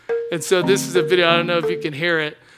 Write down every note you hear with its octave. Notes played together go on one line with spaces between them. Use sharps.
A#4
D3 F3 A3 C4
A#4
D#3 A#3 D4
A4